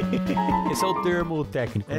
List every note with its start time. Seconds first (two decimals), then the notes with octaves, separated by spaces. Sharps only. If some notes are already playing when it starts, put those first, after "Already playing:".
Already playing: F#3
0.37 G#5 A#5
0.51 A5 B5
0.66 A#5 C6
0.80 A#5 C6
0.96 G3 C6 D6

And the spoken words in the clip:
Esse é o termo técnico, né?